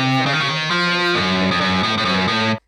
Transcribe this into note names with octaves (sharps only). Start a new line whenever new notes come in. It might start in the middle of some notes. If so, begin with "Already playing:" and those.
Already playing: C3
C#3
D#3
C#3
D#3
F3
F#2
F2
F#2
A2
A2
F#2
A2